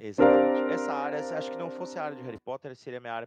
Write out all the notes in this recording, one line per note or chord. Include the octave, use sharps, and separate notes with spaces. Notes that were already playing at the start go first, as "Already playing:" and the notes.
C4 D4 G4 A#4 D5 F5